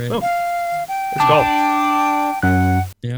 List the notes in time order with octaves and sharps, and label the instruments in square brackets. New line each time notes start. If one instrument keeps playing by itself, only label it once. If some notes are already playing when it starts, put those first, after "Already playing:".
[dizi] F5
G5
[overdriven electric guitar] D4 [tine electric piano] A5
[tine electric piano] F#2 F#6 [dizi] F#5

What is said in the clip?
it. No. It's gone. Yeah.